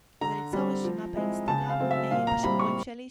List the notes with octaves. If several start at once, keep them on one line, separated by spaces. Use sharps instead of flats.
D3 A#5
G3 C4
F3
G#3 C4 E4
C#3 A5
F5
F#3 A3 C4
E5
A#2 F5
A#5
G3 C4 E4 B5
C#6